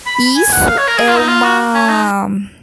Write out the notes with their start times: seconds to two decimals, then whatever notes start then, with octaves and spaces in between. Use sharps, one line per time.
0.06 B5
0.16 B5
0.36 G#5
0.52 F#5
0.68 F5
0.78 C#5
0.88 A#4
0.98 G#4
1.08 F4
1.18 D#4
1.29 F4
1.44 F#4
1.75 C#4
1.89 D#4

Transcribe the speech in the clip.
E isso é uma